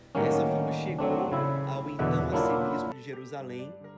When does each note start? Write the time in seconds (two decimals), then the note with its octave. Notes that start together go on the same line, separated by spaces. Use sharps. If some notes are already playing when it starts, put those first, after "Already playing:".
0.15 A2 D#3 F#3 G3 A#3 C#4
0.99 F#3 A3 C4 D4
1.32 C#3 E4 E5
1.99 E2 B2 D3 E5 F#5
2.32 F#3 A#3 D4 E4 F4